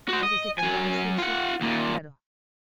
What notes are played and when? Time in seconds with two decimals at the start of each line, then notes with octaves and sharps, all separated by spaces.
0.09 F#4 C5
0.23 D#5
0.58 F#3 G#5
1.18 F4 F#5
1.61 D#2 A#2